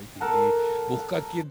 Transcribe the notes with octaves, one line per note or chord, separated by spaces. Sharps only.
A4 A#4 F#5 A5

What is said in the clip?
y, y buscá quien